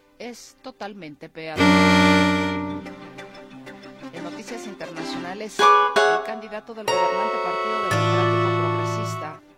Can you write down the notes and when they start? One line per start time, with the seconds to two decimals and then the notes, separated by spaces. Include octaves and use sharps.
1.57 F#2 D4 A#4
5.59 G#4 B4 C#5 D6
5.96 G#4 C#5 E5 F#5
6.88 F#4 A4 C5 C#5 E5 A#5
7.91 A2 E3 D4 F4